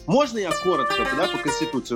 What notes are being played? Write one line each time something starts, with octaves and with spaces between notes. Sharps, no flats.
D5
G4
C4
F4
A#4